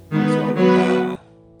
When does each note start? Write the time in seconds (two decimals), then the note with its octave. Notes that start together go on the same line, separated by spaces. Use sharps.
0.11 D#3 G#3 B3 D#4 B4
0.56 F#3 B3 F#4 B4